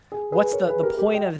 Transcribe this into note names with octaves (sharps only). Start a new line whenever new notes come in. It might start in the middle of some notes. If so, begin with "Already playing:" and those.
G#4
G#4 B4
A#4 C#5
G#4 B4
G4 A#4
G4 A#4
D#5 G5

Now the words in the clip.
What's the, the point of